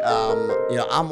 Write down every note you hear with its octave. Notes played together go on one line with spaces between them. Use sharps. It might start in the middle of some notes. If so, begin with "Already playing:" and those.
Already playing: D#5
A4
A#4
C5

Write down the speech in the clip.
um, you know I'm